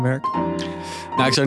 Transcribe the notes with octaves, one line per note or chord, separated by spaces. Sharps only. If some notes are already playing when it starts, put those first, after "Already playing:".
Already playing: A#3 F5 A#5
C6
F2 E3 G3 D4 A#5
A#5
C3 G3 A#3 C6